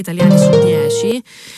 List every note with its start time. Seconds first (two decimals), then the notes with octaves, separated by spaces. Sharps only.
0.19 C3 D#3 G3 C5
0.31 D5
0.42 C5
0.53 A2 A#4